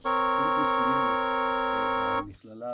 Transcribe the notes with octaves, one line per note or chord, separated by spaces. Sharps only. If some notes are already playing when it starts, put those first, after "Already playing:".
C4 A#4 C#5 C#6